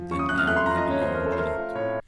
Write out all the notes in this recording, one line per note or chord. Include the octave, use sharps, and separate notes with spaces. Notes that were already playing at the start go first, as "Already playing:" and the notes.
Already playing: F3
F#2 C#6
D#6
F#2 F#6
F6
A3 F#6
C6
F3 A#5
D#5
F#2
C#5
F#2 C5
A#4
A3
A4
C5
A3 A#4
F4
A2 C#5